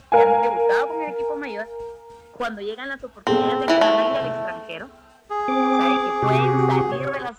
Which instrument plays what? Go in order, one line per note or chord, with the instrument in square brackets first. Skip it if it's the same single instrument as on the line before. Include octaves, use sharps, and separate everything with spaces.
[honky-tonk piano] A#4 F5 G#5
[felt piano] B3 G#4 A4 [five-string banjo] C4
[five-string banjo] E3 E4
A3
[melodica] G#4
[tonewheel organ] C4 D6
C3 F#4 G4
C#5